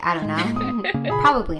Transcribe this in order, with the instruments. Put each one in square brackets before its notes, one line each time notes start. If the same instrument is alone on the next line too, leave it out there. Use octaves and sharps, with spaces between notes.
[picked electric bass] A2 G#3
[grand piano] D#6
[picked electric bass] C#3 A#3 C#4
[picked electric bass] A#2 C#3 [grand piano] G#4 B5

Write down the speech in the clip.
I don't know, probably